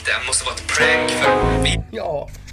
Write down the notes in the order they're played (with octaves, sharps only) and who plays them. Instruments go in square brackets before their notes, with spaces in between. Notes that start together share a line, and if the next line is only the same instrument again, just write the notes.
[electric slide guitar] B2 D#4 F#4 [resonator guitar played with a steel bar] A#4 B4 D#5
[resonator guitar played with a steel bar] B3 [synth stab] C4 G#4 C5
[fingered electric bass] A1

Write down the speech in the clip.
Det här måste vara ett prank för vi... Ja,